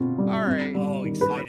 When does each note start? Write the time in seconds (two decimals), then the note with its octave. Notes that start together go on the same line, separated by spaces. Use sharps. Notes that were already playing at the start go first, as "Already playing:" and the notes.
Already playing: B2 C4 F4
0.18 G3
0.47 C4
0.75 G3
1.04 D#3
1.21 B4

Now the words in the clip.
All right. Oh, excited!